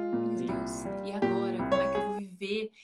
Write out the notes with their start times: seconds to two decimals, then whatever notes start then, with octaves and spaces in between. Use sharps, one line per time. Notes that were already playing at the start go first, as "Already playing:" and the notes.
Already playing: G#3 F4
0.13 A#2
0.49 C2
0.85 G3
1.22 A#2 G4
1.59 C2
1.72 C#5
1.95 G#4